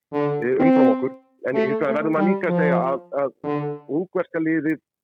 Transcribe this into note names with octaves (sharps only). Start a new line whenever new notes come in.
D3
C4
A3
A3
G3
F3
D3